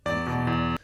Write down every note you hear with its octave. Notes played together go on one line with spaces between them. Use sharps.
E2 D5
B2
E2